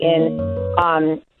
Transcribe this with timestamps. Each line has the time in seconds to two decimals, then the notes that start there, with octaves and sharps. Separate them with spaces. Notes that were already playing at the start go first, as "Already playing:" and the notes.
0.02 D#3 C#5
0.19 A#3 C#5
0.38 F#2 C#5
0.57 F#2 B4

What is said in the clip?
in, um,